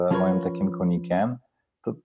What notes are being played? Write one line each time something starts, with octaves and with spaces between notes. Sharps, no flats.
F3 C#4 F4 A#4 B4 C#5